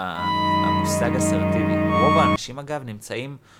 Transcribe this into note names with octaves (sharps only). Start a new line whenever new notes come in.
F#2 D#3 G#3 D#4 B5
C#6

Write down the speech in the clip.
המושג אסרטיבי. רוב האנשים אגב נמצאים